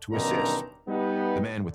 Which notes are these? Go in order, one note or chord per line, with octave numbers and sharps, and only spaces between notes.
B1 G2 D3 D#3 C#4 A#5
G3 B3 D#4